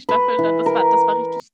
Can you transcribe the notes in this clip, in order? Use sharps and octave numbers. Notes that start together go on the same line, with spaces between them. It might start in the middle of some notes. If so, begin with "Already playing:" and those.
B4
E3
A#4